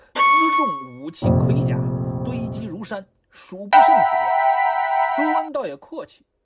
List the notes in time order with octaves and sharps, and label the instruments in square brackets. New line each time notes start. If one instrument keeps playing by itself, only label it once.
[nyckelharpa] C#6
[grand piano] F1 A#1 F2
[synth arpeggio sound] E5 F#5 G5 A#5 B5 B6